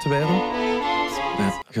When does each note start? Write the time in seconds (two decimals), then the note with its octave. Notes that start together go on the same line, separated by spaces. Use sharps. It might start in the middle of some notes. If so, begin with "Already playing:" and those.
Already playing: A#5
0.21 B3 D4 F4 A4
0.52 B3 E4 A4 B5
0.83 D4 F4 A4 C6
1.13 C#4 F4 G#4 B5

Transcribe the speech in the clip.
te wijden. Absoluut. Ja,